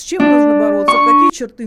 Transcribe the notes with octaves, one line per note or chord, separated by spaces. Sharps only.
D4
C#6